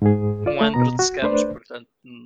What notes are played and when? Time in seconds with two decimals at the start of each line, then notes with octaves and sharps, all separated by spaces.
0.02 G#2 G#4
0.46 F4 D5
0.61 A3
0.74 B2 B3 A#5
0.99 F#4
1.22 A3 D4 B4 C5 D5